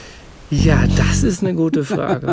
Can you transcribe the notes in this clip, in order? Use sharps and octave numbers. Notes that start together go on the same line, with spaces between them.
F#1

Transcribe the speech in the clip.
Ja, das ist eine gute Frage.